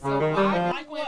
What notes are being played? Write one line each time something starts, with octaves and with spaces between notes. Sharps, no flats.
C#3
D#3
G3
F3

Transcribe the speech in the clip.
So why do Like what?